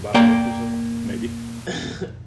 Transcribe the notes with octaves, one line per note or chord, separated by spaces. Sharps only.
A#3 D5 G5